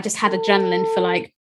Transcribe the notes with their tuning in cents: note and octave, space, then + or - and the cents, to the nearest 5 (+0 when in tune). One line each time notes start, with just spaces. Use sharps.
A4 +30